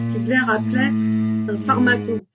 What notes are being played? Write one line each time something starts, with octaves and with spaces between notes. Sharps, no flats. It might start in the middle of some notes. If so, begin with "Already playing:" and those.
Already playing: A#2
A2
G#2